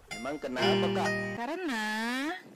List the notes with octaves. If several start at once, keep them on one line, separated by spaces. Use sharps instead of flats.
F5
A#2 G3
D#5